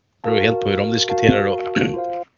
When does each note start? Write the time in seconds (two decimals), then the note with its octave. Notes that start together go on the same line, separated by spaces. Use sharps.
0.24 F#4 A#4 F5 A5
1.09 F#4 A#4 F5 A5
1.94 F4 C5 F5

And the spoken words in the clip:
beror helt på hur de diskuterar och